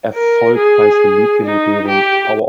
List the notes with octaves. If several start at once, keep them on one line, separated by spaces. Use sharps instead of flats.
A#4
G#4
D#4
G4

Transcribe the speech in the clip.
erfolgreichste Lead-Generierung, aber